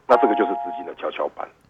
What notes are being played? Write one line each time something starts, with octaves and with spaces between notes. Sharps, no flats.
F5 G#5 A#5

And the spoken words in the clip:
那这个就是资金的跷跷板。